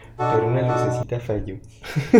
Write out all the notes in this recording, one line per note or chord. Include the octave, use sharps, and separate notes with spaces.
B2 D4 F#4 A4
A#2
B2
D4 F#4 A4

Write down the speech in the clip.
pero una lucecita falló.